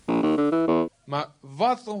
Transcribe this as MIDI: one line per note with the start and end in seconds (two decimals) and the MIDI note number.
0.08 0.18 34
0.22 0.37 39
0.37 0.51 50
0.51 0.66 52
0.67 0.82 40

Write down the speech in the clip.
Maar wat,